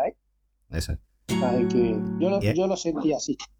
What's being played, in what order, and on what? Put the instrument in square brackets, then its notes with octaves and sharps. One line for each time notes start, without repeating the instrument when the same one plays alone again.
[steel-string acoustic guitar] A2 F#3 F#4 C#5 A#5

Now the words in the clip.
ahí. Eso. Así que yo lo, yo lo sentí así.